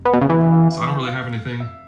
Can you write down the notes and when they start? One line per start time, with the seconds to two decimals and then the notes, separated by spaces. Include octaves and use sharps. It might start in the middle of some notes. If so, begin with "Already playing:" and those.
0.05 B3
0.13 B2
0.21 C#3
0.29 E3